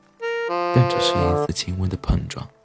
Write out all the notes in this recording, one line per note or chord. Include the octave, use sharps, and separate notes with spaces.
A#4
F3
B4
D3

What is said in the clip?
但只是一次轻微的碰撞，